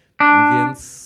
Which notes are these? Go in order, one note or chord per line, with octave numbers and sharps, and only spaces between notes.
D4